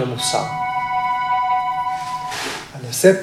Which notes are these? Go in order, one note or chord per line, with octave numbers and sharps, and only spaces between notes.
F#5 B5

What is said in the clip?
ומוסר. הנושא